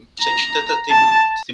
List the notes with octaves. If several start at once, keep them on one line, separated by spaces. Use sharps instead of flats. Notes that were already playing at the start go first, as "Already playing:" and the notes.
A#5
A5